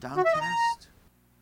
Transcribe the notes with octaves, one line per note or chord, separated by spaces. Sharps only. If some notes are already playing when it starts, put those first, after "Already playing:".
F#4
E5
D#5
A#5